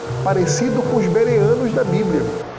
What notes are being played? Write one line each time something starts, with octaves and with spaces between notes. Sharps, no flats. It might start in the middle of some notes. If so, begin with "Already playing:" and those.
Already playing: A#4
B2
C3
C#3
D3 B4
D#3 C5
D#3 B4
D3
D#3 A4
C#3
D3
D#3
D#3
D3 A4
F3 A#4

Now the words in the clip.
parecido com os bereanos da Bíblia.